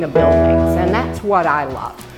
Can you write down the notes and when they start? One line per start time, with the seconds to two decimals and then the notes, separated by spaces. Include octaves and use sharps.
0.15 E2 E3